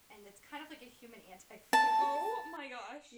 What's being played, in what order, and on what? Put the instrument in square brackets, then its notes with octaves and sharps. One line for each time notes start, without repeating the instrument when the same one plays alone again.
[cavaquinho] A5